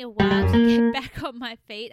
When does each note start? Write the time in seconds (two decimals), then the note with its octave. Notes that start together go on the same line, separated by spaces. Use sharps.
0.20 G3
0.31 G3
0.42 F#2
0.53 A#3